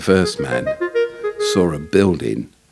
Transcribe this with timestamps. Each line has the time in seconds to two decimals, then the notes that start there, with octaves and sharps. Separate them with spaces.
0.09 A#4
0.23 G#4
0.38 A#4
0.52 C5
0.66 D#5
0.81 F4
0.95 A#4
1.24 G#4
1.38 G#4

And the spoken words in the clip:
first man, saw a building